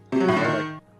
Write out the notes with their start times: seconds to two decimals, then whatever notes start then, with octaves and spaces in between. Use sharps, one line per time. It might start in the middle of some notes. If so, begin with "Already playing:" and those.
0.12 C3
0.20 F#3
0.28 A2
0.36 D3
0.45 D#3